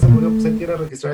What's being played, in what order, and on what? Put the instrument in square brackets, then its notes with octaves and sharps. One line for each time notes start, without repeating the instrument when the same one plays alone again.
[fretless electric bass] B2
A#2
A3